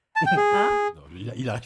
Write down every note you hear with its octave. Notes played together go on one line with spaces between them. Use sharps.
A5
G5
G#4